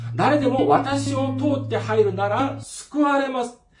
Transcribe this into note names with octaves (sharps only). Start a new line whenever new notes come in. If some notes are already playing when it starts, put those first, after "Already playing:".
Already playing: A#2
C#4
D4
C#4
A2 C#4
C#4
C4
C#4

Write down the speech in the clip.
誰でも私を通って入るなら救われます。